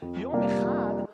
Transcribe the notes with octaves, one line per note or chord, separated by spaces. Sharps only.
F2
C3 G3 A#3 D4
F2